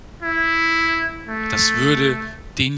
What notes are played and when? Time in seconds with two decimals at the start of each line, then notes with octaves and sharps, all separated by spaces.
0.22 E4
1.27 A3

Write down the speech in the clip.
Das würde den